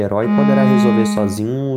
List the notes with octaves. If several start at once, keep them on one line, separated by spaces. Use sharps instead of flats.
G#3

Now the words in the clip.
herói poderá resolver sozinho